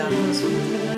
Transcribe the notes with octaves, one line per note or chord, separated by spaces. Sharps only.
C3 G3 D4 G4
D3 A3 E4 G4